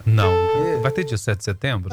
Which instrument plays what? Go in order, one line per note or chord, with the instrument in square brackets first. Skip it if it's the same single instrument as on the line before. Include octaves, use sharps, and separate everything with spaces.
[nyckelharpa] A4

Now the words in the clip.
Não. E? Vai ter dia 7 de setembro?